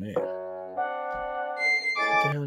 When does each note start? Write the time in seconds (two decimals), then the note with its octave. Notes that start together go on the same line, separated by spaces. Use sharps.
0.16 F#2
0.76 C4 D4 F#5
1.58 C7
1.97 A2 G#3 G#5 D6 A6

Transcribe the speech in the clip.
there? What the hell